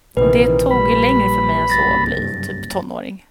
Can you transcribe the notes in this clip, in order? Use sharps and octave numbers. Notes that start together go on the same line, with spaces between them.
A#1 C3 D#3 E3 B4
A#2 G3 B5
F#1 C2 G2 A6 A#6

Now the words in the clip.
det tog längre för mig än så att bli typ tonåring.